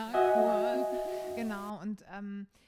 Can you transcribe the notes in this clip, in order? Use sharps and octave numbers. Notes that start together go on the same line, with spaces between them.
F#4 D#5 E5 F#5 G#5